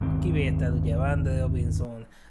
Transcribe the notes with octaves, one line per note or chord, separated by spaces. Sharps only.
G1 D#2 D#3 C4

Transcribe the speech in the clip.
Kivétel ugye Wander Robinson,